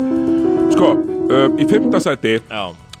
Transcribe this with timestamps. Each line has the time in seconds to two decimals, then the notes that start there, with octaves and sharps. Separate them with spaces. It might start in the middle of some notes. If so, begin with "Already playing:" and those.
Already playing: C4
0.11 E4
0.28 E4
0.44 F#4
0.57 E4
0.70 D#4
0.83 E4
1.08 F#4
1.21 E4
1.33 D#4
1.46 D#4
1.59 D#4
1.71 C4
1.84 B3